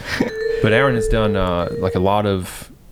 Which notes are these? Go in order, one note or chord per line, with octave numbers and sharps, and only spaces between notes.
A4
A#4
A4
A4
A#4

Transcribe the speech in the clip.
but Aaron has done uh, like a lot of